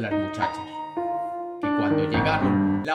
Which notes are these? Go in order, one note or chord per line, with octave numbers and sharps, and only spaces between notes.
D#4
A#5
F4
D4
D#3
G#1
G2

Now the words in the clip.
las muchachas, que cuando llegaron la